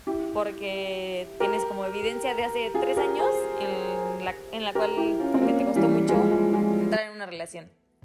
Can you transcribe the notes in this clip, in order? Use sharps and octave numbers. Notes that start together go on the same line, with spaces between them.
E4 G4
G4 A#4
F4 G#4
G4 A#4
G#4 C5
G4 A#4
E4 G4
C#4 F4
C4
A#3 C#4
E3 G3
F3 G#3
F3 G#3
F3 G#3